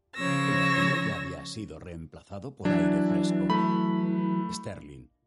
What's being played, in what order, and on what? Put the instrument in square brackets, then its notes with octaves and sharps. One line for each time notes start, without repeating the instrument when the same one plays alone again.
[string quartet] C#3 F3 C#5 E6 A#6
[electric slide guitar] E3 F#3 [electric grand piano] D4
[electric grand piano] A3 B5